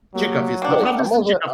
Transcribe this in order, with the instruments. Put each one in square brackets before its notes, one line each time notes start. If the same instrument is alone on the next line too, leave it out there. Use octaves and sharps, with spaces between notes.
[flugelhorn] F#3 [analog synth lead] A#3 [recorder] G4
[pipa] A#3 D4 [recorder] F#5 [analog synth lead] G5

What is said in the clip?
Ciekaw jest, naprawdę a, może, ciekaw.